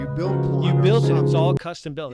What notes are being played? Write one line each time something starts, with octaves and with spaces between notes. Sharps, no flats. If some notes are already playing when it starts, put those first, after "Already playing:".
Already playing: C#2 B4 D#5
C#3 F3 G#3 F#4 A#4
C#2 F4 G#4
C#3 F3 G#3 D#4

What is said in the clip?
you built one. you built it. It was all custom built.